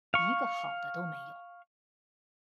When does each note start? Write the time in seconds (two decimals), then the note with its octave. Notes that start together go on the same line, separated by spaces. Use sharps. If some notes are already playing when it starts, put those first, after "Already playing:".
0.14 F5 C#6